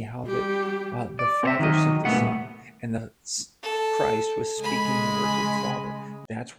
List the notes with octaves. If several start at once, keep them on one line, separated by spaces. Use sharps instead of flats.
G3 G4
D5
C4 C#5 E5
D#3 F#3 D#5
C2 F#2 A#2 A3 B3 F#5
A4
C#3 G#3 G#5 B5